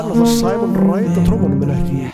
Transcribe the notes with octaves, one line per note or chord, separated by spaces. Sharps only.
A#3
A#3
G3
G1 F2 C#3 F3
G3
F3